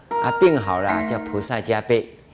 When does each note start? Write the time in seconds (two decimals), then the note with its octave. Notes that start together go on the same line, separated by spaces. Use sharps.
0.11 A#4
0.88 A3 D#4 E5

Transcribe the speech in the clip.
啊，病好了叫菩萨加被，